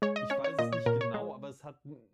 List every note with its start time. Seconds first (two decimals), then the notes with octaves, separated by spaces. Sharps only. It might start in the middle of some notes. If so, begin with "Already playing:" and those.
0.02 G#3 C#5
0.16 D#5
0.30 C#4 C#5
0.44 C#5
0.59 A#2 D#5
0.73 C#5
0.86 A#2 A#4
1.01 C#5
1.14 G#3